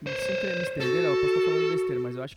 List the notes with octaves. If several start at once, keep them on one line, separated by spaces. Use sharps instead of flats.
C5 C#5
F#4 A4